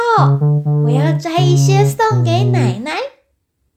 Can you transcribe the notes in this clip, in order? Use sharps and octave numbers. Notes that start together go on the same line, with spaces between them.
C#3
D3
D3
C#3
B2
A#2
B2